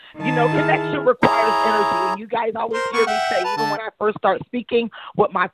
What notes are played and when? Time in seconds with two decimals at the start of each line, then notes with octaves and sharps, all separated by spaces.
0.18 D#3 A5
0.51 E4 G#4 F6
1.22 E4 G#4 C#5 A#5
2.73 A#4 C5 C6
2.93 A#3 B3 C#6
3.07 E5 F#5 G5
3.44 B4 A5
3.57 D3 A5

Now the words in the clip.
you know connection requires energy. And you guys always hear me say even when i first start speaking what my